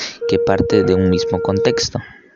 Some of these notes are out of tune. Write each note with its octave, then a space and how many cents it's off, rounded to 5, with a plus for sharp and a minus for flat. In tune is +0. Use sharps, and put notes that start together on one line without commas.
A#4 +15
A#4 -15